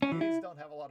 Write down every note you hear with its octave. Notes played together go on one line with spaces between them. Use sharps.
C#4
E3
E4